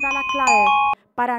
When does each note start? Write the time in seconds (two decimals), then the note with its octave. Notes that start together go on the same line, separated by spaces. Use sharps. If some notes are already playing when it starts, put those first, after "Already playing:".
Already playing: D#7
0.11 C6
0.29 C6
0.47 G#5 D#7
0.67 C#6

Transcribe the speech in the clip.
da la clave para